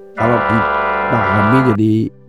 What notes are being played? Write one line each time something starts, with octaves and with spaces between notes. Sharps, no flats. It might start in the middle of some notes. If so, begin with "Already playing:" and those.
D2 G3 B4 D5 E5 F5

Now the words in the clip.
kalau dipahami jadi